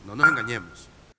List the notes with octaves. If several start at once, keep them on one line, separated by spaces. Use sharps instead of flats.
F6